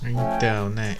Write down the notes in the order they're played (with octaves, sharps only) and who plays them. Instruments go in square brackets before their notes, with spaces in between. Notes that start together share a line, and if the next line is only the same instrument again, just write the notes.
[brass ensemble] F3 A3 C#4 G5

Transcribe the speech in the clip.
Então, né?